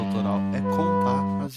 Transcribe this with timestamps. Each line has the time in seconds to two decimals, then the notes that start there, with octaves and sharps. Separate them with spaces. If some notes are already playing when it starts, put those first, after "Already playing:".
Already playing: G2
0.65 B4